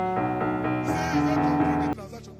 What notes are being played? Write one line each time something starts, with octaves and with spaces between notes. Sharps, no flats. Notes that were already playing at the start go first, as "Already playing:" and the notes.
Already playing: F#3
B1
B1
B1
E2
D3
E2
E2